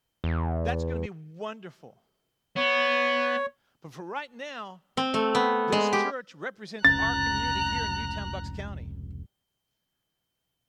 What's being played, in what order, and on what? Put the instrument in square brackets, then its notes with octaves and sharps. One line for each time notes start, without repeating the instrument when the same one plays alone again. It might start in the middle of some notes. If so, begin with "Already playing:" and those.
[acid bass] E2
[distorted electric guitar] B3 [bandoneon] C#5
[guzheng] C4
A3
B3
G#3
G4
[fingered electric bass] F1 C#2 C#4 [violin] A#5 F#6 [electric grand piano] A6